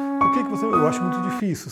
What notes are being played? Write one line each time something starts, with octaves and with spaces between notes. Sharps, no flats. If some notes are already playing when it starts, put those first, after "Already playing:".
Already playing: C#4
C#6
B3 D#6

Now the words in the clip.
Por que, que você eu acho muito difícil?